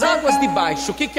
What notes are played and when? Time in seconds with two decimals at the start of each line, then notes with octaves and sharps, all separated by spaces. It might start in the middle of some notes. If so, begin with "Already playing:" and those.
0.01 D#4 D#5 E5
0.28 C#4 G#5